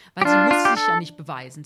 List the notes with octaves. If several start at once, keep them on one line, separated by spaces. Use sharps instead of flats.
G4
D4 F4
F4
G4
A4